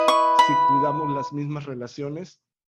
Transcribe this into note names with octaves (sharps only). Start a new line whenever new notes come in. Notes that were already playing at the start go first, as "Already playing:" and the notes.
Already playing: E4 B4 D#5
C#6
B5